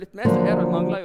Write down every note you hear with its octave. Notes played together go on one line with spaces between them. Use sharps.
D3 F3 F#3 A#3